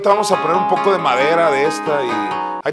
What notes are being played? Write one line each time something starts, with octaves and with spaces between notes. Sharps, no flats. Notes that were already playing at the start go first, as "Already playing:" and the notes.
G#3
C#4 F4 G#4
G#3
C#4 F4 G#4
G#3
D#4 G#4
G#3
D#4 G#4
F#3
B3 D#4 G#4
F#3